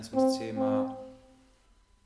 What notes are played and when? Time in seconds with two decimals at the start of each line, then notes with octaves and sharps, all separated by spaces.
0.14 C4
0.57 C4